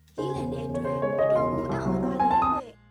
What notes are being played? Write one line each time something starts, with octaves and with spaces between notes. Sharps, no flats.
C#3 C5
E1
C#3
E1
C#5
C#3 C5
G#3 C#5
C#3 D#5
E1 C6
C2
C2
F#3
C4
C4 G#5
A5
D#6